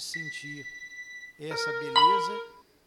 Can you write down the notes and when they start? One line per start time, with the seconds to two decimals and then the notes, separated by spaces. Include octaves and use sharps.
0.14 B6
1.51 A#4
1.96 B5